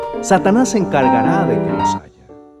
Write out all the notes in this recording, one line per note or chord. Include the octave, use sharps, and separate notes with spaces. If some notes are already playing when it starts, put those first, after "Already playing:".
Already playing: A#4 D5
A#3
D3
G3
G2
C4 G5 A#5
E3
G3
G2
A#5